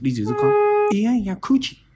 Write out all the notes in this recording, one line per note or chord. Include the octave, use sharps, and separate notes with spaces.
G#4